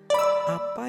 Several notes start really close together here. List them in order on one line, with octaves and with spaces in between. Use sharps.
D5 B5 E6